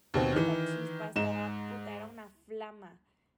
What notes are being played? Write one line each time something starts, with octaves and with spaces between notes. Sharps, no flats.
D#2 B2 C4
D#3 E3
G#2 D#4 E7